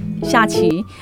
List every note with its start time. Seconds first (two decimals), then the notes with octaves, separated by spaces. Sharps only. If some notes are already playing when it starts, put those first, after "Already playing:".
Already playing: A2 E3 G#3
0.22 E4 G#4
0.54 A2 F4 A4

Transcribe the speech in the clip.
下棋，